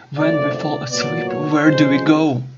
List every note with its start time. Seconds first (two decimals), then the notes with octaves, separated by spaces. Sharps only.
0.16 F#1 F2 D3 F3 A3 D5
0.53 D5
0.90 A#2 F#3 B3 D5
1.27 C#5
1.64 F2 C3 F3 G#3 C#4 C5